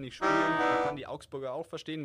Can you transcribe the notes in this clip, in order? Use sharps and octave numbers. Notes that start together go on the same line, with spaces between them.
C#3 E3 G3 D#4 E4
B3 D4